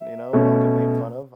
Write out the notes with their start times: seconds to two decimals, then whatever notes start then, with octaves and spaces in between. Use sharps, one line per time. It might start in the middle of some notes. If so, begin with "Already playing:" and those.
Already playing: E5
0.33 B2 A3 C#4